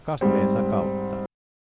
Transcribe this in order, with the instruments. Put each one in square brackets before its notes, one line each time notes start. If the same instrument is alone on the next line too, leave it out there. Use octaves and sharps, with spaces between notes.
[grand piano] G#2 G3 C4